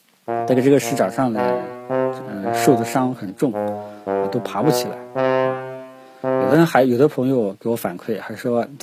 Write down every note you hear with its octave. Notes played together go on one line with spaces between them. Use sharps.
A#2
A#2
B2
C3
A#2
G#2
G2
B2
C3
C3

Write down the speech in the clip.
在这个市场上呢，嗯，受的伤很重啊，都爬不起来啊。有的人还有的朋友给我反馈，还说，